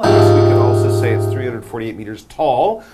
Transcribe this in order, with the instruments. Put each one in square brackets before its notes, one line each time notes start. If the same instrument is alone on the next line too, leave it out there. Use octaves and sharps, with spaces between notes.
[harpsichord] G#2 C3 F3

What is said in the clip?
I guess we could also say it's 348 meters tall.